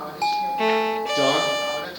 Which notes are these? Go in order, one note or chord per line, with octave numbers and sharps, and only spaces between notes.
G#5
A3
D5